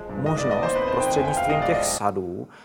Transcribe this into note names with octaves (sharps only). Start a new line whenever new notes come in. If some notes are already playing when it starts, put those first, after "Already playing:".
Already playing: F3 G#3
G2
D#3 D#5
B3 D5
D#5
D#2 C5
F2 B4
D#3 C5
G5
F1 G#5
B2 G5
G#3 F5
D#5
B1 D5
F3 D#5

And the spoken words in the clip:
možnost prostřednictvím těch sadů